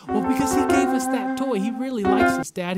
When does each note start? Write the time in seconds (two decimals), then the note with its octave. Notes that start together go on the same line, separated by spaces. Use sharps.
0.07 C4 F#4
0.24 A4
0.40 A4
0.51 F#4
0.57 A4
0.69 F4
0.73 F#4
2.04 C4 F#4
2.20 F4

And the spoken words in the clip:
Well, because he gave us that toy. He really likes us, Dad.